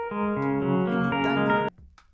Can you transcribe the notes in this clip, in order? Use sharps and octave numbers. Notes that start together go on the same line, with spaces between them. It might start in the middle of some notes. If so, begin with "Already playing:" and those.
Already playing: A#4
G#3
C#3
F#3
A#3
C#3 A#4
G#3
A#4